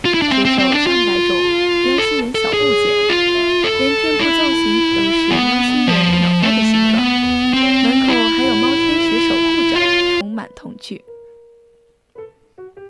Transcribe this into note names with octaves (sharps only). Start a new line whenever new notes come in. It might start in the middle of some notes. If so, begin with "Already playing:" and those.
F4
E4
D4
C4
C4
C4
D4
F4
A4
A4
G#4
F4
A4
E4
B3
F3
A3
B3
C4
E4
F4